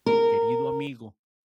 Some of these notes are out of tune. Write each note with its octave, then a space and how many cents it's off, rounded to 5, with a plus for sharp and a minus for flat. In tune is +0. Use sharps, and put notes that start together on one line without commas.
A#4 -15